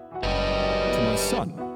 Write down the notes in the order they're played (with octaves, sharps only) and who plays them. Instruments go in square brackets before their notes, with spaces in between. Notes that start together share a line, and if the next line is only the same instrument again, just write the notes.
[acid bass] F#1 [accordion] F#2 G3 [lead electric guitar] G4 B4 [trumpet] D#5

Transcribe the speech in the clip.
To my son,